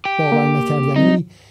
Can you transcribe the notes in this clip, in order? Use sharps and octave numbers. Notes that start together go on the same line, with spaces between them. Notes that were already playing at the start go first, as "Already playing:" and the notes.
G4
A#3
C2 D#4